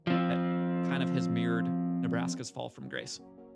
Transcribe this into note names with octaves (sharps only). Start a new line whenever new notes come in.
F3 C4